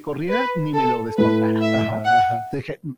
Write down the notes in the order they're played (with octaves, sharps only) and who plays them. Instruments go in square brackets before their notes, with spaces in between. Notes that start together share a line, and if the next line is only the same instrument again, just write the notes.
[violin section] B4
A4
[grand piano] A2 A3 E4 [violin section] B4
[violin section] E5
F#5